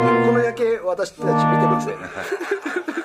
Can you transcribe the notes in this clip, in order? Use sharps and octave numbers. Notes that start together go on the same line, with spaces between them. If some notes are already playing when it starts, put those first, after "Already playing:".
Already playing: B2 A#3 F4
D#3 A#3 D4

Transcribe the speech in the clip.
この夜景私たち見てません。